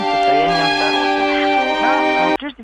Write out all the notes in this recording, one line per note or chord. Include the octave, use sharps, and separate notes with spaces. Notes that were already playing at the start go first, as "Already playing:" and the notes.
Already playing: D4 G4 F5
D4 G4 G#5
G5
C4 D#4 G4